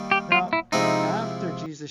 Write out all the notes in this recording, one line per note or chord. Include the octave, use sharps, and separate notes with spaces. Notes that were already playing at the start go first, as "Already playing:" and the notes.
Already playing: D#3 G3 A#3 D#4
G4
F4
E4
C3 F3 G#3 C4 D#4 E4